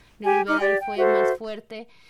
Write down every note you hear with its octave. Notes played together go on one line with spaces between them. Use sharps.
G4 G#5
D#4 D6 F6
G4 D5 G5
G5
F#4 A4 C5 E5